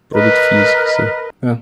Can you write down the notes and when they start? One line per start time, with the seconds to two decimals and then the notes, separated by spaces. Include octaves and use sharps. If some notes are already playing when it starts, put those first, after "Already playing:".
0.13 A#4 B4 D#5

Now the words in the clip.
Produto físico, sim.